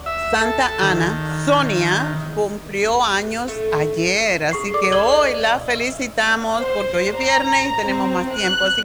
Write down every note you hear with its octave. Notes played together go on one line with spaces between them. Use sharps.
E5
A4
D#3
A3
G#4 C#6 C7
A4 D5 D6
D5 G#6 F#7 G7
D#5
C5
A#5
C4
F#6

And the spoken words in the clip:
Santa Ana, Sonia, cumplió años ayer. Así que hoy la felicitamos porque hoy es viernes y tenemos más tiempo. Así